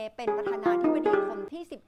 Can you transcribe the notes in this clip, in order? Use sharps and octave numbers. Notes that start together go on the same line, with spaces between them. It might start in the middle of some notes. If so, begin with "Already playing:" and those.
G#4
G4
F4
D#4
G#4
G4